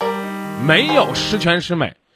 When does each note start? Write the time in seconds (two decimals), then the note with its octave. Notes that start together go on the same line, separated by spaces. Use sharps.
0.01 G3 A#4 D5
0.23 D#4
0.44 D#3
0.67 D#3
0.88 G3 G#4 C5
1.11 D#4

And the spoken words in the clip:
没有十全十美，